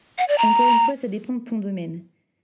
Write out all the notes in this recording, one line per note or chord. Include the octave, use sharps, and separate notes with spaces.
F#5
D5
A#5